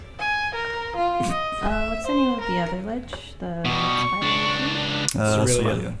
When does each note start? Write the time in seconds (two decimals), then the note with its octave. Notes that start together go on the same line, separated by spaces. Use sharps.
0.19 G#5
0.54 A#4
0.96 F4
1.30 D#5
1.69 E5
2.06 C5
2.40 A#4
3.65 B2 G3 C#6
4.22 C#2 D4